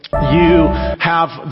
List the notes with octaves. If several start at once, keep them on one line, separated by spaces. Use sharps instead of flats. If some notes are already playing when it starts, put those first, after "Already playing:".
G1 C2 F#3 G3 D5 E5 A5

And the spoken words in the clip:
you have